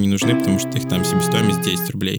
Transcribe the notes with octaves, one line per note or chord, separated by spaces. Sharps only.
C3 E4
F3 G#4